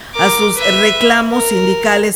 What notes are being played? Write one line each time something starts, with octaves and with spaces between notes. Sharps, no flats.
A#4 D6
B4 E5
A#4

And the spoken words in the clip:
a sus reclamos sindicales.